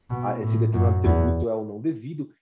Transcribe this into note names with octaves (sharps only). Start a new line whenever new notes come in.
B2
A2
F#2
E2